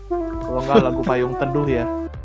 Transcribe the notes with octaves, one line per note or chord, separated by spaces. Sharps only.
F4
E4
F#4
F#4
F4
E4
E4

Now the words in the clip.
kalau nggak lagu payung teduh ya